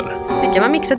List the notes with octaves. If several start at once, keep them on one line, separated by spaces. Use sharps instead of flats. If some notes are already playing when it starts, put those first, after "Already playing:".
Already playing: F#3 A#3 D#4 G4
G3 A#3 C#4 F#4